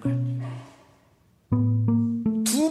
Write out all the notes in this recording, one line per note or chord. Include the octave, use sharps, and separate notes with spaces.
B2 C#4
A2 B3
A#3
A3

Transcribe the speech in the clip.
거예요. 두